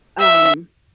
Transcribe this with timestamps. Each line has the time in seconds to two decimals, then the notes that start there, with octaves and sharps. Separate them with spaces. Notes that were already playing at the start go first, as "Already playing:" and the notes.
0.20 E5